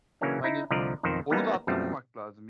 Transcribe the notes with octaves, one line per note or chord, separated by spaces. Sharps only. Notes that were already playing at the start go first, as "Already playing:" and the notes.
C#3 E3 F#3 A#3 C#4 D4
D#4 E4
C2 D3 F3 D5 D#5 A#5
B1 F2 D#3 D#4 C5
E3 G3 A#3 B3 C#4 D#4
F#2 B2 F3 G3 A3 C4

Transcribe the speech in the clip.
Hani onu da atlamamak lazım.